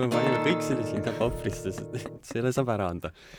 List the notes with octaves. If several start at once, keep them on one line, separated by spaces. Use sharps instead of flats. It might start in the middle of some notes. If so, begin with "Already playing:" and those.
A#2 D#3 D4 A4